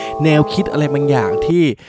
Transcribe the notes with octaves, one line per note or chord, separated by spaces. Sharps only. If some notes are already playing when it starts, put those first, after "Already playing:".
Already playing: A2 E3 G4 C#5
G#3 G#4
D3 A4
G4
D3
F#4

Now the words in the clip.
แนวคิดอะไรบางอย่างที่